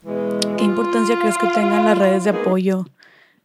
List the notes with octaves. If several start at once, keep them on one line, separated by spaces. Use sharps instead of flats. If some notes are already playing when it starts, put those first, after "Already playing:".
B2 E3 G#3
F4
G#3 A#3 B3 D#4 G#4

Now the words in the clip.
¿Qué importancia crees que tengan las redes de apoyo